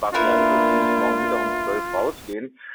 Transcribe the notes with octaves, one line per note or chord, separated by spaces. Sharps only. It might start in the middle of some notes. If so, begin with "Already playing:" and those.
A#3 B3 D4 E4 F4 A#4